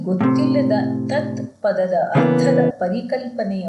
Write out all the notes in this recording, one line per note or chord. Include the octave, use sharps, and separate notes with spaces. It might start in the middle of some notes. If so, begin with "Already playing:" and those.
A2 C3
C#3 E3 G3 A#3 B3 D4